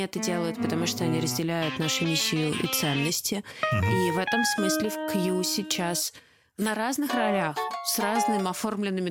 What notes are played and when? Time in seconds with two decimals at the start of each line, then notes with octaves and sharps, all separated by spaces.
0.16 A3
0.55 G#2 A#3 B3
0.97 B2
1.62 C3
1.82 C4
2.05 C#4
2.20 A3
2.36 B3
2.53 A#2
2.65 C4
2.82 D3
2.95 A#3
3.63 D#5
3.83 A#4
4.27 G#5
4.58 D#4
4.84 D#4
7.09 E4 F#4 D5 F#5
7.56 F#4 A4 A5 C#6
7.71 F5 C#6
8.00 A#4 F5 C6 D6
8.15 G#4 D5 F5 C6
8.39 F5